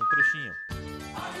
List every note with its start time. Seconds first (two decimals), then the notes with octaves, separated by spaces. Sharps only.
0.01 D#6
0.10 G#6
0.20 A6